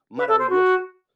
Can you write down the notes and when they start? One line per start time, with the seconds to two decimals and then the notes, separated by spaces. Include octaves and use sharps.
0.17 B4
0.28 A4
0.39 C5
0.49 F#4